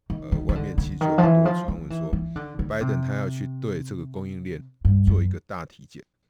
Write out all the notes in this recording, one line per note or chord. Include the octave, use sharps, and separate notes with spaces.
D#3
D#3
D#3
D3
D3
D#3
F3
E3
F3
F3
E3
E3
D3
D3
C3
G2
F#2